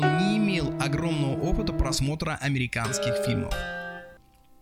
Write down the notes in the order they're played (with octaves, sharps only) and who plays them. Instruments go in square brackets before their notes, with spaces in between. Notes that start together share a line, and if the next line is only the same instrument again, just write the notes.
[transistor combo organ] D#3 E4 [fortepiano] F#4
[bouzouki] G3 G#3
F3 G4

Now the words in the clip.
он не имел огромного опыта просмотра американских фильмов.